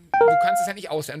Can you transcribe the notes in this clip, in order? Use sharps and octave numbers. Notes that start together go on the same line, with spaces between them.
G5
A#4
F5